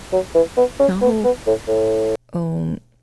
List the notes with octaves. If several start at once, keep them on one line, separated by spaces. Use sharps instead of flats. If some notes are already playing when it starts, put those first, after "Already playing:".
F#3
E3
B3
C#4
B3
B3
A2
A2